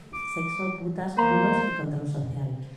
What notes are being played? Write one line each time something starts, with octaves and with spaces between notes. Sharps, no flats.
D6
E2 A#3 C5 A#5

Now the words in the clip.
sexo, putas, culos y control social.